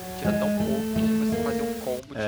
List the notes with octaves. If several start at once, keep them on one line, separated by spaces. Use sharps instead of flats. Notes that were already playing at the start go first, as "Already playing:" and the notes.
Already playing: F#3
G#3
A3
A3
A#3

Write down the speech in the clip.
tira tão pouco que você fazer um combo É.